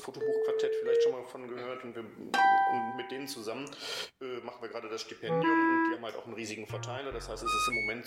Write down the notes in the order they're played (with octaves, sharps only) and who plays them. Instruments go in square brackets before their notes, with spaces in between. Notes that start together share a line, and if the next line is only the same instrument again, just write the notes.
[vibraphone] A4
A4
A#4
[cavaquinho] G5 B5
[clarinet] E3
E4
[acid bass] A#2
F#1
[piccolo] D#6
C#7